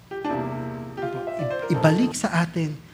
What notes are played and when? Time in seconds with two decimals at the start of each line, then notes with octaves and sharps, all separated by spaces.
0.11 G4
0.25 D4
0.29 E2 C3 G3 A#3 E4
0.97 G4
1.02 F4
1.27 E5
1.39 D5
1.50 C5
1.62 A#4
1.74 F2 D3 F3 A4